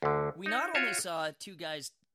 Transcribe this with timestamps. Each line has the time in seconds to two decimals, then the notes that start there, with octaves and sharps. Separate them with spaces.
0.02 D2 D3
0.46 D#4 C#5
0.74 F4 F#4 C#5 E5